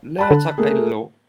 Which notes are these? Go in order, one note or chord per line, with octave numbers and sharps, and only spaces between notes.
A5 B5 F#6
D3
A3 A#3 G#4